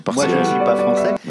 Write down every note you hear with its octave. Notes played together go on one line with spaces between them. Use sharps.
G3 B3 F#4 A4
F#5
D5
D5
E5